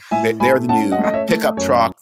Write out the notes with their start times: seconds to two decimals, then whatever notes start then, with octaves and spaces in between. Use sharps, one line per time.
0.11 A2 E5 G#5
0.40 A3 G#5 B5
0.69 C#4 F#5 A5
0.92 D#5 F#5
0.98 A3
1.04 D#5
1.14 C#5 E5
1.28 A3
1.57 F#2 C#5